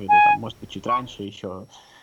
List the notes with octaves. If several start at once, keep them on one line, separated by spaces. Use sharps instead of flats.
G#5
C#6